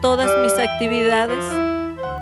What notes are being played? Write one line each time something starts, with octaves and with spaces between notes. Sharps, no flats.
G3
G5
A4
F3
E4
C5